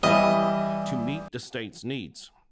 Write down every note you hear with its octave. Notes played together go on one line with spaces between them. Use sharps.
E3 G3 D#5 E5